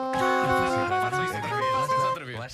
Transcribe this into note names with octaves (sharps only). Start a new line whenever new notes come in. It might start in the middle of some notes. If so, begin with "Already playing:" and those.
Already playing: C4
G#5
F#4 F#5
F#4 F#5
F4 F5
F#4 F#5
F#4 F#5
G#5
A#5
G#4 G#5
C5 C6
C5 C6